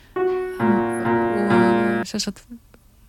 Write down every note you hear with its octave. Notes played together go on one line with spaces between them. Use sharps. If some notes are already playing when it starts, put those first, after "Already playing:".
F#4
A#2
A#2
A#2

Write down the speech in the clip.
Um, og sagt,